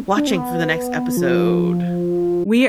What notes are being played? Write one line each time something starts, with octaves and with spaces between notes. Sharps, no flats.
D4
C4
B3
F3